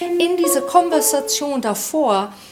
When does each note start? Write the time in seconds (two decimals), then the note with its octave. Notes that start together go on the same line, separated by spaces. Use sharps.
0.01 F4
0.44 C#5
0.92 A4